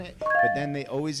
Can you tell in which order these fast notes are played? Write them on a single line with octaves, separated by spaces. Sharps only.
D#5 C#6 G#6 F5 A6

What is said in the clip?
it, but then they always,